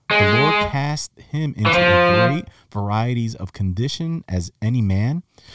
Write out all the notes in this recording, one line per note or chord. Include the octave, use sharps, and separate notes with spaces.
G#3
E3
F3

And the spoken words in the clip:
The Lord cast him into a great varieties of condition as any man,